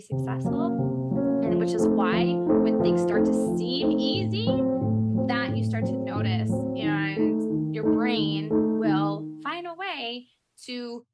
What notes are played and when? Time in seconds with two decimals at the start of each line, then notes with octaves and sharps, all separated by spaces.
0.11 C3
0.45 F#3 A#3 C#4
0.78 C3
1.11 F#3 A#3 C#4
1.46 F3
1.79 A3 C4 D#4
2.12 F3
2.46 A3 C4 D#4
2.80 F3
3.14 A3 C4 D#4
3.46 F3
3.80 A3 C4 D#4
4.14 A2
4.47 F#3 C4
4.81 A2
5.14 F#3 C4
5.48 A2
5.82 F#3 C4
6.15 A2
6.49 F#3 C4
6.82 D#3
7.16 A3 D#4
7.50 D#3
7.83 A3 D#4
8.16 D#3
8.50 A3 D#4
8.84 D#3